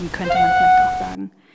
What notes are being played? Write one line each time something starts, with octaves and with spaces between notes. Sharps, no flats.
C5
F5
F#5